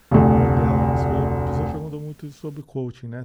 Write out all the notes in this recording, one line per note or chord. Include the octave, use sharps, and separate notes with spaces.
F1 D2